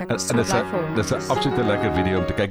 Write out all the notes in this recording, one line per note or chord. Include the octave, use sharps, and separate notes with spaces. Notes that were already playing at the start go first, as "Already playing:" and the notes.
Already playing: F#3
F#2
F#2
F#3
D#3
F#2
F#3
F#3 G#4
F#4
F#2
D#4
C#3 F#4
F#2 G#4
F#2 C#5